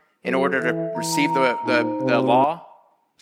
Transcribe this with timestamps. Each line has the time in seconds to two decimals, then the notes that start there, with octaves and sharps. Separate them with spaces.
0.25 F#3 A4
0.43 A4
0.60 E3 E5
0.77 E5
0.94 E3 A#5
1.12 A#5
1.30 A#5
1.47 A#5
1.65 A#2 D#4
1.82 C5
2.00 C3 C5
2.18 F#4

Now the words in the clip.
in order to receive the, the, the law.